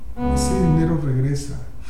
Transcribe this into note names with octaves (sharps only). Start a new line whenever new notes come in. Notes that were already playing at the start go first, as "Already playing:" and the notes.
C#2 B3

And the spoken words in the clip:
ese dinero regresa.